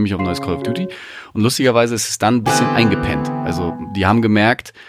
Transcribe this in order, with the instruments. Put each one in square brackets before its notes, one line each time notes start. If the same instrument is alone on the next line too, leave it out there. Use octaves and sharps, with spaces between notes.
[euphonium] C#3 [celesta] F5 C6 C7
[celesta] F#4 C#5
[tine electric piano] D3 [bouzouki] E3 C4 G4 [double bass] B3 [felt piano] G#5 F#6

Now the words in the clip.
mich auf ein neues Call of Duty. Und lustigerweise ist es dann ein bisschen eingepennt. Also die haben gemerkt,